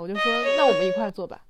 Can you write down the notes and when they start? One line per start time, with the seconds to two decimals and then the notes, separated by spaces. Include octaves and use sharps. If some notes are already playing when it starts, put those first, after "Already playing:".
0.16 D#5
0.44 C#5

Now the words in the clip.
我就说，那我们一块做吧。